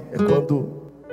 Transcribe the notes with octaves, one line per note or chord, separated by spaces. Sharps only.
G#3
E3